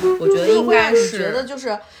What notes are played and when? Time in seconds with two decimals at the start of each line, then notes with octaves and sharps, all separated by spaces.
0.02 F#4
0.24 G4
0.47 A4
0.69 A4
0.91 A#4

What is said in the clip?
我觉得应该是觉得就是。